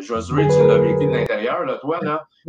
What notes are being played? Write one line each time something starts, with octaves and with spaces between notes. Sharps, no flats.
F2
D3
G#4
F#3 B4
F#3 A#4
F#3
F#3
F#3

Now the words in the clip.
Josué, tu l'as vécu de l'intérieur, là, toi, là.